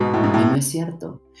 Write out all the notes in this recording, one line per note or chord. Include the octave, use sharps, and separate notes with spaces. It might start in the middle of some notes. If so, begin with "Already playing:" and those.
Already playing: G#2 B2
A2
G#2
A2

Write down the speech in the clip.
Y no es cierto.